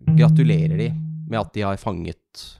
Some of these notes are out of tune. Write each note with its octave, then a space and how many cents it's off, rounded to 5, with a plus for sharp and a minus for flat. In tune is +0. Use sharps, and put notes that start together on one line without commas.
D#3 +25